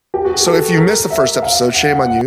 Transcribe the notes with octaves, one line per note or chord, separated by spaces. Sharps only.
G4
F#4
G#4
A4
A#4
E5
F5
F#5
F#5
F#5